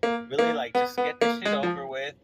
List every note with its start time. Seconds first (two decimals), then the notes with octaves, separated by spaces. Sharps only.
0.03 A#3
0.39 A#3
0.75 B3
0.98 B3
1.21 A#3
1.45 G#3
1.63 F3